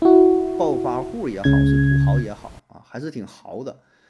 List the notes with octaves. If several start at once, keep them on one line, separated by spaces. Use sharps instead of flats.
E4 F#4
C#2 C#3 G#6